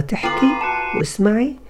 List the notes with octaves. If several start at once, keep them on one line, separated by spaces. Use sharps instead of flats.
F4 A4 B4 G5 A#5 D6 C7
D6 D#7
F#4 A5 F#6 C#7 E7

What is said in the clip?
تحكي واسمعي